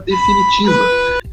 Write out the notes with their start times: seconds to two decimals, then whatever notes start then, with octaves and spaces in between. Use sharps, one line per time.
0.12 B5
0.65 B4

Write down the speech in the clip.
definitiva?